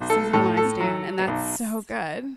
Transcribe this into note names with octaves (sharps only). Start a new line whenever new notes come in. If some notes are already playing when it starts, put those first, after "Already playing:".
Already playing: B1
A4
A2 A4
A4
F#3
B1